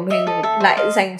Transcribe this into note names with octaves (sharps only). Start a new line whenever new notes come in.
D#5 E5
A4 D#5
A4 E5
C5
D#5 F5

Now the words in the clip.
mình lại dành